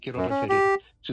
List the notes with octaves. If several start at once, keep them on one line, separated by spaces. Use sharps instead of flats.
F#2
C#4
G4